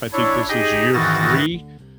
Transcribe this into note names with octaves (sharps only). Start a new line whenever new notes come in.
D4 E4 C#5
D#4 G4 G#4 D#5
G#2 D#3 E3 F#4 A6 A#6